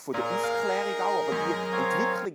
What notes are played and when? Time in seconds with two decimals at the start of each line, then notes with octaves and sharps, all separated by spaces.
0.14 A#2 G#4 A#4
0.44 F5
0.87 D#4
1.32 F#2 G#3
1.72 C4 C#5 F5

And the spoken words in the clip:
von der Aufklärung auch, aber die Entwicklung